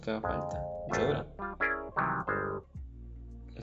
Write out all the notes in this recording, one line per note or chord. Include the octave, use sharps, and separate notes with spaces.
F2 G#3
G#1 E2 A3 F4 E5
G3 F4
C#4 E4 G#4 A#4 D5
C3 D#3 E3 F#3 G3
G1 G3 G#3 C5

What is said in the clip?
que haga falta. Llora. Lo